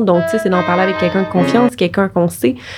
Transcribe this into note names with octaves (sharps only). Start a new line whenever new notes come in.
E4
D#4 C5
A4
F2 C#3 C#5 D#5